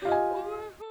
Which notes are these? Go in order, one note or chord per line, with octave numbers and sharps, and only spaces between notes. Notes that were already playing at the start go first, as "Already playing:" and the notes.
F4 G4 D#5 G#5